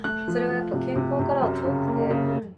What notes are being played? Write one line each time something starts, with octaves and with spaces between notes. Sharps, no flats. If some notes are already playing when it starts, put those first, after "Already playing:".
A3 F#6
F3
F3
C3
C3
C3
F#2
C#3
A#3
C#3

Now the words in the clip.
それはやっぱ健康からは遠くてうん。